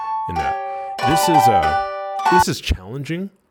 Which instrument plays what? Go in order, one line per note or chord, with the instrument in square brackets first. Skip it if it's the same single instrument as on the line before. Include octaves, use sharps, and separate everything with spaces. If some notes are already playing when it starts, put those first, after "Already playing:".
Already playing: [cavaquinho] A5 C#6
G4 C#5
G4 B4 D5 C#6
B5
A5
G5 B5
G4 B4 D5
D6
F#4 B4 A5 C#6